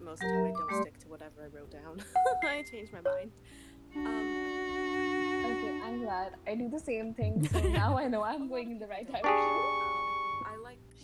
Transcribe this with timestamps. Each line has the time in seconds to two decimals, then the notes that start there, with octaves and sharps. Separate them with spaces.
0.21 F#3 G4 A#4 A#5
0.34 E5
0.55 D6
0.68 G3 A3 G4 D5 C6
2.16 F#5
2.42 C7
3.05 C#5
3.95 D4 F#4
7.22 F#2
7.36 D3
7.51 E2
7.64 B1
7.77 G2
9.24 D4 G4 G#4 C#6